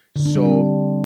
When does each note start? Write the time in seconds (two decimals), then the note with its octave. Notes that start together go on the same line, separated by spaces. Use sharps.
0.16 D3
0.26 D4
0.35 G3
0.45 C4